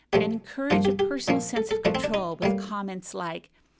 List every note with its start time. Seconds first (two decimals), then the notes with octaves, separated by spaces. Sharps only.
0.13 A#2 F3 A3 G4
0.70 G2 F3 A#3 F4
0.85 G4
0.99 G4
1.28 A#2 F3 A#3
1.56 A4
1.71 A4
1.85 A#2 F3 A3 D4
1.95 C4
2.04 D4
2.14 D#4
2.42 A2 G3 A#3